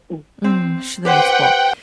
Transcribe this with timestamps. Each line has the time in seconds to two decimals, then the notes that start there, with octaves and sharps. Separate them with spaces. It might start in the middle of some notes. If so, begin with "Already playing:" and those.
0.44 C4
1.05 G4 B4 C5 F#5 G5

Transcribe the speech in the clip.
嗯嗯，是的，没错。